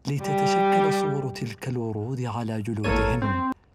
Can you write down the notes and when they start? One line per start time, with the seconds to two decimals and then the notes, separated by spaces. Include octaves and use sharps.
0.21 G3
2.84 A1 A#3 A4 C#5 D#7
3.22 C4